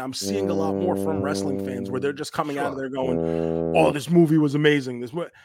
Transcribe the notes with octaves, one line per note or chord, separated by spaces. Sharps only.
G2
E2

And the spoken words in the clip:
I'm seeing a lot more from wrestling fans where they're just coming out of Sure. there going, "Oh, this movie was amazing." This.